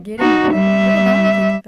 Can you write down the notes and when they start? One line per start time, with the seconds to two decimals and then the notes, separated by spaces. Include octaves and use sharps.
0.19 D#4 F#4
0.53 G3 E5